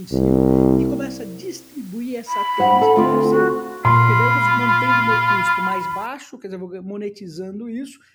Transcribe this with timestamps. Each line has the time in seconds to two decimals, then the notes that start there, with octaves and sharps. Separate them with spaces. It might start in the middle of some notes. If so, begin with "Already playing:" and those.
0.12 C2
2.28 B5
2.59 G2 C5 F#5
2.81 A4
2.96 D2 A3 C4 F4
3.30 F#4
3.85 A#2 F4 B5 C6